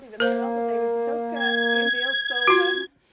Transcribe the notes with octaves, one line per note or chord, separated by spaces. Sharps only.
A#3 A#4 C5
G#6
F4 F#4